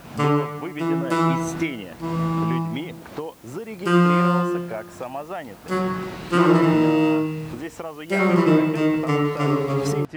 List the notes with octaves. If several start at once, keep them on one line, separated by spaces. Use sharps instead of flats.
D3
E3
E3
E3
F3
F#3
F3
E3
D#3
E3
D#3
G3
F#3
F3
E3
D#3
D#3
D3
D3
C#3
C#3
D3